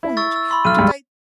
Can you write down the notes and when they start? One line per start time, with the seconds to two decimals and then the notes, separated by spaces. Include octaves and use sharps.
0.03 E4
0.17 C#6 E6 A6
0.36 E6
0.49 B5 C6 E6
0.65 B1 F6 D#7
0.78 C#2 G2